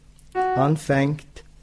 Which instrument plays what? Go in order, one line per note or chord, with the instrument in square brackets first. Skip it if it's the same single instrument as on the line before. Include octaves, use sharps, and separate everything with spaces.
[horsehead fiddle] F#4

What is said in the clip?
anfängt,